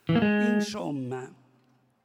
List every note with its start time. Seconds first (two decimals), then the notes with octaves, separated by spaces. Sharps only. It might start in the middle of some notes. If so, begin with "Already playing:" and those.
0.09 E3
0.15 A#3
0.22 G#3